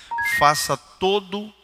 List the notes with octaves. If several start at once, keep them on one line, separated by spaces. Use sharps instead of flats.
A#5
G#6
C7
A#6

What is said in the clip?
Faça todo